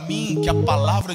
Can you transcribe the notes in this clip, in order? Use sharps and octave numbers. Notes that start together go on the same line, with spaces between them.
D#3
D#3
G#4
G#2
A#4
G#2 C5
C#5
D#5